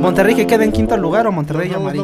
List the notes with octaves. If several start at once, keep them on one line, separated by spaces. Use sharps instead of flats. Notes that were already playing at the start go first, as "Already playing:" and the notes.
Already playing: F2
G2
A2
A#2
D3
A#2